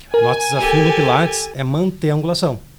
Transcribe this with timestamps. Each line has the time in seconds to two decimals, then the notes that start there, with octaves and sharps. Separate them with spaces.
0.14 A#4 G#5
0.59 G4 A4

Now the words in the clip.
Nosso desafio no pilates é manter a angulação.